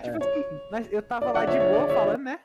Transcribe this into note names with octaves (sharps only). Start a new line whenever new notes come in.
C#5
D5
D5 F#5
C#5 E5
C#5
D5
C#5 E5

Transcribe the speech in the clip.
tipo assim, nós- eu tava lá de boa falando, né?